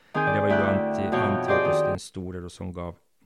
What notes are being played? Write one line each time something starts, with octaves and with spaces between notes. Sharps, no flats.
D#3 C4 G#4 G#5 G6
D5
D2 E4 E5 G5 F#6
F2 B2 C#5 G5
G4 G#4 C5 D5 D#5 G5
D#3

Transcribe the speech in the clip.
Det var ju Anti, Antiochos den store då, som gav